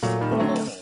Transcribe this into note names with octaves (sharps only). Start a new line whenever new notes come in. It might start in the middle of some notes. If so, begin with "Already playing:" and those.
A#2 F#3 A3
D#3 G3
A3 C4
D3 F#3